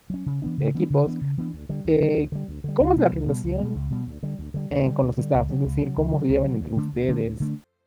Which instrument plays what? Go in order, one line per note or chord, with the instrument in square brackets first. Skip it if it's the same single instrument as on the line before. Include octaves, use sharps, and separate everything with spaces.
[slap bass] F#3 C#4
C#3
E3 B3 D4
C#3
E3 B3 D4
C#3
E3 B3 D4
C#3
E3 B3 D4
D2
D3 G3
D2
D3 G3
D2
D3 G3
D2
D3 G3
C#2
B2 G3 B3
C#2
B2 G3 B3
C#2
B2 G3 B3
C#2
B2 G3 B3
D2
D3 G3
D2
D3 G3
D2
D3 G3
D2
D3 G3
C#2
C#3 F#3
C#2
C#3 F#3
C#2
C#3 F#3
C#2
C#3 F#3
D2
D3 A3 D4
D2
D3 A3 D4
D2
D3 A3 D4